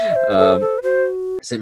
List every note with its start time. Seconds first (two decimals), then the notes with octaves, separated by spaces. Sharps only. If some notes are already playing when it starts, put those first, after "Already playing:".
Already playing: E5
0.10 D#5
0.16 C5
0.30 B4
0.37 A4 C5
0.60 A4
0.78 B4
0.83 F#4 C5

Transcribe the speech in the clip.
um, St.